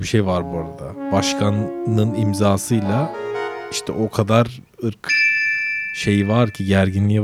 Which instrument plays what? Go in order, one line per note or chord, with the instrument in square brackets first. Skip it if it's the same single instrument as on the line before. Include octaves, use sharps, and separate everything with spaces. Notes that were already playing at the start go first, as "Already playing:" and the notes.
[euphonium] C#3
C#4
F4
D4
[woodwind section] G3 B3
[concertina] A3 C#4
[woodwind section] A#2
[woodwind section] G#4 [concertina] A#4
[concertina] F4 A#4 F#5
[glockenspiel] A6 D7 E7